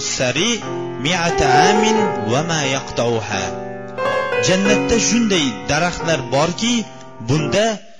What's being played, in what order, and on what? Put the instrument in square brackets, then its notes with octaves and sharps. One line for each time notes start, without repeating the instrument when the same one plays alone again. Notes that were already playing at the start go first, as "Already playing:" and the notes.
Already playing: [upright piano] A#2 G#4
C3 F3
G4
F#4
A4
G#4
A#4
A4
B2 G3 G#4
A#4
B2 G3
C5
C#5
C5
B4
C#3 F#3 B4
C3 F3 A#4
A#2 G3